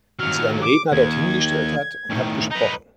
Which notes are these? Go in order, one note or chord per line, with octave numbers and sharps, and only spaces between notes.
D#2 F#3 F6
D6
D#2 G#6
A2 D#3
D#4 B4 A#5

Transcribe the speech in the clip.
wenn sich ein Redner dorthin gestellt hat und hat gesprochen,